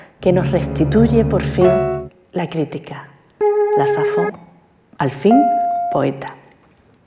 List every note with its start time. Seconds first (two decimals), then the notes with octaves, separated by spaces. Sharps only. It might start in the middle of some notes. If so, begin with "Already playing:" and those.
0.21 D2 C#3
1.61 F#4 E5
3.41 G#4
5.31 F5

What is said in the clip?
que nos restituye por fin la crítica. La Safo, al fin, poeta.